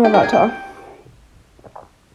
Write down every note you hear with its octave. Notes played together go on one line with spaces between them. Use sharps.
G4
A#4
G#4
G5